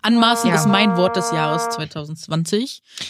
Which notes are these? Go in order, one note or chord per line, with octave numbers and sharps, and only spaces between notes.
A#3
A#3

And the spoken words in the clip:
Anmaßend Ja. ist mein Wort des Jahres 2020.